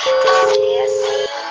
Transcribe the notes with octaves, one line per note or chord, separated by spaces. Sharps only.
C5
A4
G#4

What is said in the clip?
descer assim.